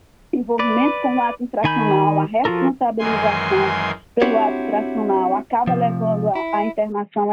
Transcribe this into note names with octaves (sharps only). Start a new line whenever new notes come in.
B4 D5
D#3 G#5 B5 G6
F3 F4 F#4 A4 A#4
F#2 D#3 E3 G#3 G#5 C6
C4 D4 E4 F#4 G4 C#5
C3 F3
E4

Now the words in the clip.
envolvimento com o ato infracional, a responsabilização pelo ato fracional acaba levando à internação.